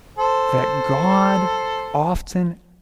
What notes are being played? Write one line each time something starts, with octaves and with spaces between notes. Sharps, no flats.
A4 C5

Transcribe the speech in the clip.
that God often